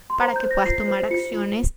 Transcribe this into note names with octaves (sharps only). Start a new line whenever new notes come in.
C6
C5 A#5
G6
C5
A#6
F4 C7
C5
F4 C#7
F4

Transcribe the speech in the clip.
para que puedas tomar acciones